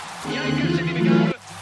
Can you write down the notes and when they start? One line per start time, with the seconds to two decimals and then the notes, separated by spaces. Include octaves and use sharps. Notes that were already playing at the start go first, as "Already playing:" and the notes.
0.22 D#2 D3 C4 G#4 C5 F#6
0.57 E3 F4
0.95 E3 F#3 A3 F4 B4